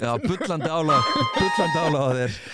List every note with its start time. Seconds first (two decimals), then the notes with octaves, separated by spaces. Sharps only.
0.89 C6 D#6
1.34 G#5 A#5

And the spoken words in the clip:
Já, bullandi álag bullandi álag á þér.